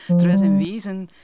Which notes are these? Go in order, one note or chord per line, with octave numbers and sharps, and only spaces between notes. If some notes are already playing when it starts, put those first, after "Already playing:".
F3
G3